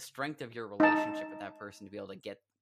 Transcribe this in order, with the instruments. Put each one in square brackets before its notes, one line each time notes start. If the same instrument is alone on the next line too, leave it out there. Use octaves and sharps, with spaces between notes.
[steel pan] D#4 A5